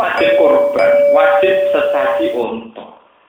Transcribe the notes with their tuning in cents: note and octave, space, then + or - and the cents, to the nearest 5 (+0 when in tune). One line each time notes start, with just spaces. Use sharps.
D5 -45
D5 -40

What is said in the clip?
wajib korban, wajib sesaji unta.